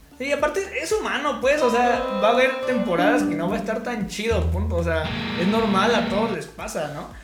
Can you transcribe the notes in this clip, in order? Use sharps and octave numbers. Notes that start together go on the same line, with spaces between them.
B4 D#5
C4
D4
D4
G3
E2
G#3 A#3